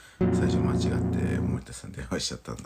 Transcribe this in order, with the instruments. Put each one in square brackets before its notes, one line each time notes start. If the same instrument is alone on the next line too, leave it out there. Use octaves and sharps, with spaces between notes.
[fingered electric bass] F2 A#2 F#3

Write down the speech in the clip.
最初間違って森田さん電話しちゃったんだ。